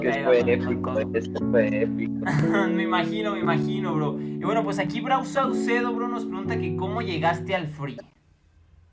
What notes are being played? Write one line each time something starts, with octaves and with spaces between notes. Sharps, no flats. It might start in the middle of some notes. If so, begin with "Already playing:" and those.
Already playing: F#3 B3 E4 A4 D5
G2 F#3 B3 D4 F#4
E2 B2 A3 C#4
F#3 A3 E4 B4
D3 A3 D4 F#4
E3 G3 D4
A3 C#4 F#4
G2 E3 B3 F#4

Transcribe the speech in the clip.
que fue épico, eso fue épico. me imagino, me imagino, bro. Y bueno, pues aquí Brau Saucedo, bro, nos pregunta que cómo llegaste al free.